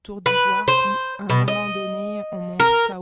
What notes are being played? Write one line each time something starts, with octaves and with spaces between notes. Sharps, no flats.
B4
C5
B2
D#5
A#4